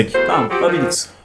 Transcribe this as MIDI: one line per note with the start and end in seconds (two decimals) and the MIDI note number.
0.14 0.28 40
0.14 0.28 57
0.14 0.28 66
0.14 0.28 72
0.31 0.44 55
0.31 0.44 60
0.31 0.44 65
0.31 0.44 69
0.50 0.62 53
0.50 0.62 54
0.50 0.62 66
0.50 0.62 67
0.67 0.90 51
0.67 0.90 53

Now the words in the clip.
tek. Tamam Bobby Dixon.